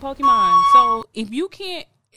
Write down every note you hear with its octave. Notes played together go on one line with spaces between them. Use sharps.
C#6